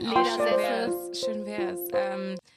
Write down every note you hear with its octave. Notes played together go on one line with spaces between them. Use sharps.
F4 G5 C6
D5
C5
F5
F4
C5
F4
C5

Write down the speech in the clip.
Oh, schön Ledersessel. wär's. Schön wär's. Ähm,